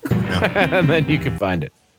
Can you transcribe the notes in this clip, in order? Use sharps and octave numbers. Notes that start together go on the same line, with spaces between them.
A#2 E3 G3 A3
F1 A#1 G2
D#2
C4
C2 G#2 C4
D#2 E3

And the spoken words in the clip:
Yeah. and then you could find it.